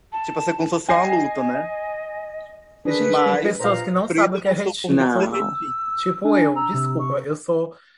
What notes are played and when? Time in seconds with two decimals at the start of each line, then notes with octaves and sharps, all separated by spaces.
0.13 A5
0.89 D#5 G#5 A#6 C7
2.85 D4 G#4 A#4 B4
3.60 A#2 B4 C5 F5 A#5
5.33 E6
6.24 D4 G#5
6.56 A#5 E6
6.74 C3
6.99 C#6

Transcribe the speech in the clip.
tipo assim, como se fosse uma luta, né? Gente, Mas tem pessoas que não sabem o que é retinta. Tipo eu, desculpa, eu sou.